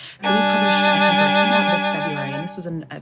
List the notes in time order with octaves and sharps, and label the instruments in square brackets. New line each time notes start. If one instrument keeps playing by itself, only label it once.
[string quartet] G3 D4 G#5